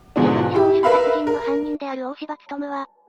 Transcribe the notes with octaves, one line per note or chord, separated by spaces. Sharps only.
E2 G#2 B2 D3 F3 D4
E4 G4
A#4 B4 E5 F5 B5
A#4